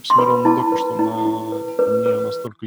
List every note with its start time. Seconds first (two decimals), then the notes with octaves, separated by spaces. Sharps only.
0.10 C6
0.18 B4 B5
0.45 E4 A5
0.72 B4
0.99 E4
1.25 E4
1.52 B4
1.79 B4
2.06 B4